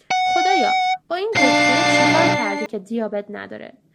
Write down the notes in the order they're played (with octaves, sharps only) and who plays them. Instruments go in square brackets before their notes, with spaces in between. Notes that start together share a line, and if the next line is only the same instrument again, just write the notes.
[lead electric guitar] F#5
[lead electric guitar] B1 F5 [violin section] D4 C7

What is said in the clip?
خدایا با این دکتر چیکار کردی که دیابت نداره؟